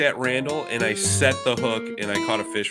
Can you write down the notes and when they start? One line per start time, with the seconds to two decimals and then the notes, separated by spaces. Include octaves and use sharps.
0.24 D#2
0.49 F4
0.80 G3
1.04 G2
1.31 C#5
1.57 A#3
2.02 D#4
2.15 E4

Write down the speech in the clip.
at Randall and I set the hook and I caught a fish